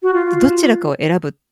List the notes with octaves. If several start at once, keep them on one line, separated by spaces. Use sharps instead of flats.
F#4
F4
F4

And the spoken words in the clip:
でどちらかを選ぶっ